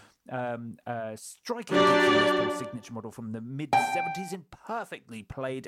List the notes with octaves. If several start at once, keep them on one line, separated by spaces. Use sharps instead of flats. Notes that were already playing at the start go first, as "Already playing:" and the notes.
F#3 D4 G4 D5
G5